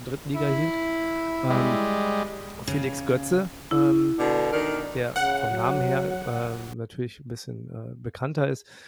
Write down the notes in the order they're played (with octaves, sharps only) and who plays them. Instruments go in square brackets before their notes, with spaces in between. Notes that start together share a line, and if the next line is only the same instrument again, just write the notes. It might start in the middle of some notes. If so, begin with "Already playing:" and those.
[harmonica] E4
[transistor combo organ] G3 G#3
[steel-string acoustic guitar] C#3
[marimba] E4
[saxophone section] B2 D3 D4
D#3 D4 A#4
[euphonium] C#3 [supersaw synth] F#5
[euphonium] F#3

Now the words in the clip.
dritten Liga hielt. Ähm, Felix Götze, ähm, der vom Namen her ähm, natürlich ein bisschen äh, bekannter ist.